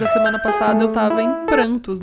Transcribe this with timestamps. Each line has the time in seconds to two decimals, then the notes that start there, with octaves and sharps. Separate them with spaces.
0.05 E5
0.26 G6
0.48 G#4
0.68 A3
1.10 E4
1.48 A4